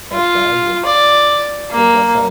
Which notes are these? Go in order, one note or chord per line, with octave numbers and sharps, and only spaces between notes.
F4
D5
A#3